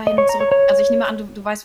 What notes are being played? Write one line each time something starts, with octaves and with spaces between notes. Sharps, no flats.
D#5
C#5
A#5
C#5
C#5